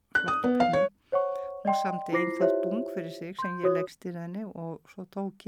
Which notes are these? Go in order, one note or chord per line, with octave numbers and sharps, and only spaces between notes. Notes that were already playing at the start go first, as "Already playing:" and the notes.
F#6
D#6
B3
F5
C#5
C5 C#5 F#5 C#6
D5 D#5 G5 C6
E4 F4 C5 D6 A#6 C7
E4 F4 G4 C5 C#5 E5
C6 G6
F#4 C#5 D#6